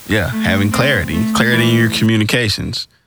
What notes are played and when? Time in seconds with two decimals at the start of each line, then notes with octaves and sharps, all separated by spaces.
0.32 A3
0.71 C4
1.12 A3
1.52 E3